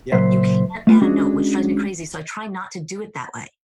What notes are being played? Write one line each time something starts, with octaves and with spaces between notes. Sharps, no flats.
C#2 A#2 F#3 C5 E5
A3 B3 F4
G#3 C#4 D4 F#4 G#4